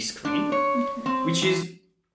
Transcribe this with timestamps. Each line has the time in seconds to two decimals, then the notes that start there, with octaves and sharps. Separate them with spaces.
0.25 D4
0.52 C#5
1.06 C4
1.42 E3